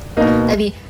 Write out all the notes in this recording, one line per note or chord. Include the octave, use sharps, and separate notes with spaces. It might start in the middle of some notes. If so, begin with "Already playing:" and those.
B2 A#3 D#4